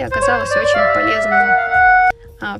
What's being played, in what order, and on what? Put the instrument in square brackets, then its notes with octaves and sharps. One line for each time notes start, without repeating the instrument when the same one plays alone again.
[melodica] C5
C#5
C5
D5
D5
F5
E5
F#5
F#5
F5
F#5